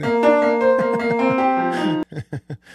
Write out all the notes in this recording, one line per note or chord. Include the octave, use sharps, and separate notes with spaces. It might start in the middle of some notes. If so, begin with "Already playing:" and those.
A#3
D4
A#3
C5
A#3
A#3
C4
G4
F3
D#4